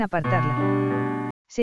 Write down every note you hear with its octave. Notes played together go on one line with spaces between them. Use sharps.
B2
G3 D4
B2